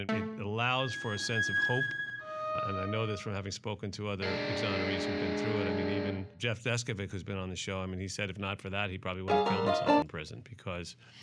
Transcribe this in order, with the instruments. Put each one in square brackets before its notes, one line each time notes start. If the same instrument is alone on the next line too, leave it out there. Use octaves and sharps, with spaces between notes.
[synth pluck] A3
[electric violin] G#6
D#5
[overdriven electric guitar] G#3 D4
[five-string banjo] G3 G#4 F5
F#3 G3 A#4
F4 D#5 F5
A#3 D4 D5 A5